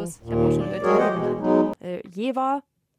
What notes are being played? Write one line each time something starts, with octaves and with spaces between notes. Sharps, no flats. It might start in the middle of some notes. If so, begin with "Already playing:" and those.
D#2 A#2
D5
G3 G#3 F#4 G#4 A#4 C#5
A3 G4 C5 D#5 F#5
B2 G#3
F#3 G#3 B3 D#4